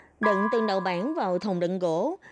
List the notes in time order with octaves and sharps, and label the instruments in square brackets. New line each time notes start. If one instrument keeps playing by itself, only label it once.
[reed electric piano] B5 C6 D6 G#6